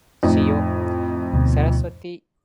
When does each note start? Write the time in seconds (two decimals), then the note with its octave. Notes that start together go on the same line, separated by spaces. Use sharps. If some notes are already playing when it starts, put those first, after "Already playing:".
0.23 F2 A2 D#4
1.33 D2 B2